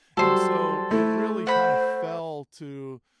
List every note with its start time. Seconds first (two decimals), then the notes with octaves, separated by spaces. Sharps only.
0.17 F#3 G3 A4 C5 C6
0.91 A3 E4
1.47 C5 F#5 B5